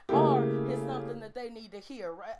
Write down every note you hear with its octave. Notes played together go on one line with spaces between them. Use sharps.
C#3 A3 A#3 E4 G4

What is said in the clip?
Or it's something that they need to hear, right?